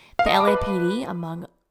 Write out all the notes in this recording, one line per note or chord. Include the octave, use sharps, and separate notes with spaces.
F5
D#5
A5
D6
B4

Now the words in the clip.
the LAPD, among